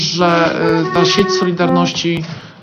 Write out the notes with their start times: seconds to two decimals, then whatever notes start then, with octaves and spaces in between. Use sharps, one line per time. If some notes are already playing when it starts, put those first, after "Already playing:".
0.20 D#4
0.60 A4
0.82 F#4
1.62 C4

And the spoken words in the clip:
że ta sieć solidarności